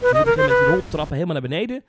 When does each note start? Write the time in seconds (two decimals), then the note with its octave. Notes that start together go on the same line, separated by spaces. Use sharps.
0.02 B4
0.14 D#5
0.26 A#4
0.37 C5
0.49 B4